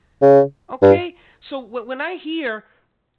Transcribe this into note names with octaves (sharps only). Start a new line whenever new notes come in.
C#3
G2